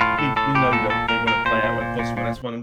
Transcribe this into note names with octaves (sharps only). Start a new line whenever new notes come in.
A2 F4
A2 A4
A2 A4
A2 G4
A#2 A4
A#2 A4
A#2 A#4
A#2 A#4
A#2 C5
A#2
A#2
A#2
A#2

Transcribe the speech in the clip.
We, we know that they want to play out where possible, and that's one of